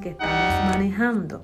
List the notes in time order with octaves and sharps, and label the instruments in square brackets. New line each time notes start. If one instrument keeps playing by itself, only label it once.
[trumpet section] G3 D#4 F#5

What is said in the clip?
que estamos manejando.